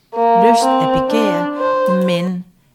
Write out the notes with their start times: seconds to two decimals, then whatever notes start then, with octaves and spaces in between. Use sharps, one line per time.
0.15 A#3
0.62 C4
1.10 D4
1.58 C5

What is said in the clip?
lyst af begær, men